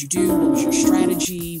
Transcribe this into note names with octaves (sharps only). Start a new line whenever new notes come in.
D#4 F4
D4 E4
C#4 D#4
C4 D4
D4 E4
C#4 D#4
D#4 F4